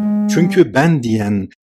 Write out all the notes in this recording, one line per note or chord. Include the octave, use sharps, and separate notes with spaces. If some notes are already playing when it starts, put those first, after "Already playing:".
Already playing: G#3
G3